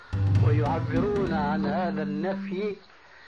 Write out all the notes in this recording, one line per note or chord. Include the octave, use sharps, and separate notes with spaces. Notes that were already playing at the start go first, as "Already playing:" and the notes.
G2
C3
A#2
C4
A#3
A#3
G3